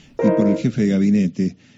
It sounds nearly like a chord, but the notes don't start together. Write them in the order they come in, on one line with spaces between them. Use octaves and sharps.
A#4 C5 E4 D#4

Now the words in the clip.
y por el jefe de gabinete.